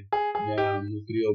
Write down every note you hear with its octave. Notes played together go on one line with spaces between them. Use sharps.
G#4
G#4
G4